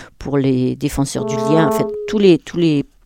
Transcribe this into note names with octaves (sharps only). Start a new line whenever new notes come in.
A3 G#4